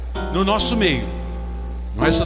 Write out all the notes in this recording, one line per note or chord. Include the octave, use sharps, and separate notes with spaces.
D#3 F#3 G3 D#4 F4 F#5
D#1 B2 F3 C4
D#3 F3 G#3 E4 A5 C#6 F#6